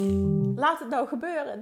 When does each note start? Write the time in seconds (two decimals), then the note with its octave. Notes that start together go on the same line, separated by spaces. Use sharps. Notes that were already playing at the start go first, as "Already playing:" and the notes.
Already playing: G3 G4
0.09 F2
0.24 D#3
0.41 C3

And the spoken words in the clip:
Laat het nou gebeuren.